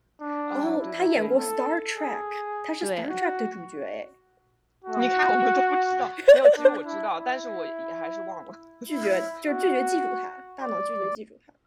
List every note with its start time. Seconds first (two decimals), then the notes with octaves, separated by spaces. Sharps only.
0.21 D4
0.80 E4
1.37 A4
1.94 G#4
3.10 F#4
4.84 F#4
6.57 D4
6.86 E4
7.16 E4
8.89 E4
9.47 F#4
10.63 D5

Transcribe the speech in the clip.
哦，他演过 Star Trek，他是 Star Trek 的主角哎，哇你看，我们都不知道。没有，其实我知道，但是我也还是忘了。拒绝就是拒绝记住他，大脑拒绝记住他。